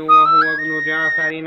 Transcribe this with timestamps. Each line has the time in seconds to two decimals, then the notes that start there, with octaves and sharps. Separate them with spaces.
0.08 D#6
0.25 E6
0.41 G#6
0.58 A#6